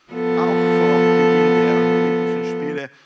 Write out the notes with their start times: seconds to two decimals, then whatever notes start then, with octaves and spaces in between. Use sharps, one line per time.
0.12 F3 B3 A4